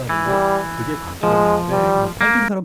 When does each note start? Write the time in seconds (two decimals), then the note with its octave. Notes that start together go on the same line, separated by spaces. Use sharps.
0.09 E3
0.26 G3
1.23 F3 G#3
1.71 G3
2.21 A#3